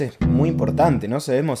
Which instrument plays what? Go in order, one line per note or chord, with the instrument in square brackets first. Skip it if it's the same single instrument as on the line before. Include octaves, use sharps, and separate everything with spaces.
[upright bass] E2 D3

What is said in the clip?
es muy importante. No sabemos